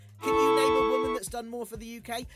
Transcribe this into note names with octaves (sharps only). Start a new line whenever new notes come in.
E4 A4 C#6